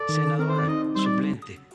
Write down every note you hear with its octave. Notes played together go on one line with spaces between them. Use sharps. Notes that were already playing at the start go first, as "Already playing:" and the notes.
Already playing: A4 D5
D#3
C4 A#4
C5
D5
D#4 D#5
G3 C5
D5